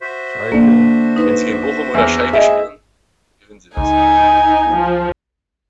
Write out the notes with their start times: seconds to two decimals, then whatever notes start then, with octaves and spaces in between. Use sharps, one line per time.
0.01 F#4 C5 E5
0.52 A#3 D4 A4
1.16 D#4 B4
1.94 E2
2.33 E4 F#4 G#4 C5 D#5 E5
3.77 C#2 D#4 G#5
4.72 F3